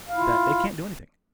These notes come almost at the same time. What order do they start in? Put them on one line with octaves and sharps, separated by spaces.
F5 E4 F4